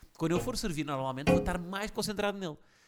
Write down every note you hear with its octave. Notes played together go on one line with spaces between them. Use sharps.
A#2
G#2 F3 B3 C#4 G5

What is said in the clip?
quando eu for servir normalmente, vou estar mais concentrado nele.